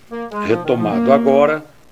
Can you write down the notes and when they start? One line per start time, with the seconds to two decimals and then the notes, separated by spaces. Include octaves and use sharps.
0.12 A#3
0.31 G#3
0.51 F3
0.65 D#3
0.78 F3
0.92 A#3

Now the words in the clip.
retomado agora,